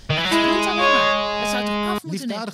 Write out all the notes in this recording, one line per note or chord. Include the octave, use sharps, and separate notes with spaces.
D#3
E3
F#3
G#3 E4
C#5